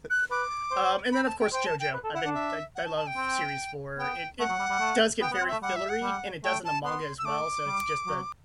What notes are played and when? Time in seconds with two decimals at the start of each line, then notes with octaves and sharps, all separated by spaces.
0.10 F#6
0.31 B4 D6
0.71 C5
1.12 B5
1.26 A5
1.40 G5
1.53 C5 G5
1.66 A5
1.80 G5
1.94 B4
2.04 A4
2.14 E4 F#5
2.25 D4
2.34 E5
2.75 F#5
2.85 A5
2.96 A5
3.07 G5
3.17 C4
3.99 B3 G5
4.39 A3 F#5
4.49 F#3
4.59 G3
4.70 G3
4.80 A3
5.21 B3 G5
5.31 B3
5.34 F#5
5.42 C4
5.48 A3 E5
5.62 G3 F#5
5.76 E5
5.89 F#5
6.03 G3
6.44 A3 G5
6.65 A5
6.84 B3 C6
7.18 E6
7.25 A3 D6
7.66 G3
8.07 F#3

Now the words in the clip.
Um, and then of course JoJo. I've been I, I love series four. It it does get very fillery, and it does in the manga as well. So it's just the